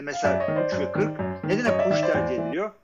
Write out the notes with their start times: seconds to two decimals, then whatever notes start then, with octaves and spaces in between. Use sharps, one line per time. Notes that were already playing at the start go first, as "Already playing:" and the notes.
0.13 F5
0.24 F#2 D5 E5
0.40 C#5 D#5
0.48 D#3
0.56 C5 D5
0.72 F#2
0.95 D#3
1.19 F#2
1.44 D#3
1.66 F#2 C#5 D#5
1.79 D5 E5
1.90 D#3 D5 E5
2.03 C5 D5
2.14 E2
2.38 E3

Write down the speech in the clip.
mesela 3 ve 40 neden hep koşu tercih ediliyor?